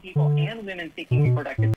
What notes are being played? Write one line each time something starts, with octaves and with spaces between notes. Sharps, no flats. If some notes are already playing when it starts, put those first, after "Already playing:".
D3
B2
D3
B2
A2